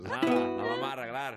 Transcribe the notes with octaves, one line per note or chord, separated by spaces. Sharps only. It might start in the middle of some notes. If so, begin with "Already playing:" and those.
B3 E4 F#4 B4